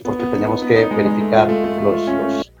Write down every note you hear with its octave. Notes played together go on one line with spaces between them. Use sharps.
B3
B3
D#4
B3
B3
D#4
G#3
G#3
A3
F4
A3
A3
A3
F4
C#4
A3